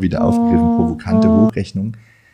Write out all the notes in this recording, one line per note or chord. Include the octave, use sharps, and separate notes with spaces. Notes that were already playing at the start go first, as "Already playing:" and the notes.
A#3
A3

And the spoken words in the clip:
wieder aufgegriffen, provokante Hochrechnung.